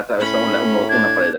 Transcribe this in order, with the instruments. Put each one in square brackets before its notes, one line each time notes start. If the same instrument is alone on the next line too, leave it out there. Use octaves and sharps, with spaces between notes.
[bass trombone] A2 [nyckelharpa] C#4 B5
[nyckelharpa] D4 [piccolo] G#6